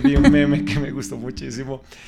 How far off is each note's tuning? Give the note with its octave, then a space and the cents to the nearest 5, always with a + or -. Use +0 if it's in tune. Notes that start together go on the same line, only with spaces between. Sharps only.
G3 +0 D4 +0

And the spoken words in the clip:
vi un meme que me gustó muchísimo